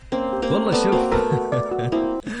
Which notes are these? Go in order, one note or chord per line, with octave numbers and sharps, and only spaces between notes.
A#3 C4 C#4
G4
A#3 C4
C#4
A3 B3 D5
A#3 C4 F#4
A3 B3 A#4
F#4
D5
F#4
A#3 C4 E4